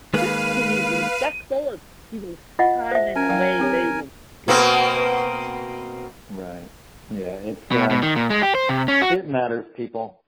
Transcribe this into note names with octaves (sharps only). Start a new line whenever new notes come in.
D#3 G#3 A#3 B4 F5 D#7
F4 D#5 F#5
C5 E5
C#4 A#4 G#5
F#3 F5 G5
C4 G4 C#5
B2 A#3 C4
B2
B2
D#3
A#2
G#3
G4
C5
C3
C#4
F#4